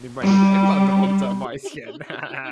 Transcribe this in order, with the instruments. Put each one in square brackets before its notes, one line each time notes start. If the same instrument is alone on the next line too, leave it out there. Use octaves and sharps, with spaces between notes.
[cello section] G3